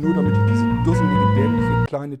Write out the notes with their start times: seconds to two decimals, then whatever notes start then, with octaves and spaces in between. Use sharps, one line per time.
0.03 F#3 A#4 A#5
0.25 G#2
0.48 A#3
0.70 A#1
0.92 F#3 B4 B5
1.15 G#2
1.36 A#3 A#4 A#5
1.58 A#1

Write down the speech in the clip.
nur damit ich diese dusselige, dämliche kleine